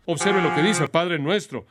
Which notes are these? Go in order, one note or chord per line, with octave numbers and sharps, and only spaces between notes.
F3 G4 F#5 G#5